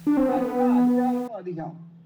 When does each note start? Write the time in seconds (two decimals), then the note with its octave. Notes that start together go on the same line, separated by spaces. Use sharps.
0.07 D4
0.17 C4
0.29 B3